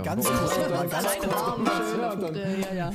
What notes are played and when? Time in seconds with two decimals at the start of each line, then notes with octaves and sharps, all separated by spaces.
0.25 C5 D5 F5
0.50 F#4 C5
1.04 G3
1.30 B3 C6
1.65 C3 E4 F5 C#6